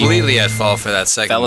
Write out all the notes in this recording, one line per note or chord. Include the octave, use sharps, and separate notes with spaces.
A2 C7